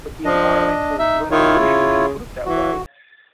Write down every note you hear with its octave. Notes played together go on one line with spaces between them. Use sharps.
F3 D4 D#5
D#4 E5
D#3 E4 F4 C#5
C#3
E3 F#4